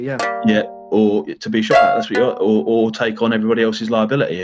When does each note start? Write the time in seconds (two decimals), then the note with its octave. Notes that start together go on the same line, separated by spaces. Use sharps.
0.19 G3 A#3
1.71 C#5 E5 F5
2.15 B3